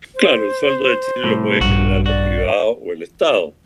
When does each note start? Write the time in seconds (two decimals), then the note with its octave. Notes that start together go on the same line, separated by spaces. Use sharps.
0.15 C5
1.24 C2 A2
1.61 A#1 G2 F#4
2.06 F#4 D5